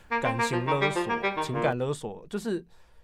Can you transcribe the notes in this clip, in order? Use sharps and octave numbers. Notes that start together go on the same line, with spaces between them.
A#3
C4
A#3
F3
D#3
G3
F3
A#3
G3
D#3
A#2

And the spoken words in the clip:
感情勒索、情感勒索，就是。